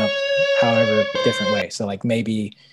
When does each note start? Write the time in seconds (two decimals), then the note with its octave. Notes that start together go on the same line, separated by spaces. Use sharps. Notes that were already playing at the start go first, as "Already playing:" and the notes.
Already playing: C#5
1.15 C5